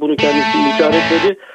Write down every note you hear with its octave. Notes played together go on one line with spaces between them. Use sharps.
A3
A3 C#4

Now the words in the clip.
Bunu kendisi inkar etmedi.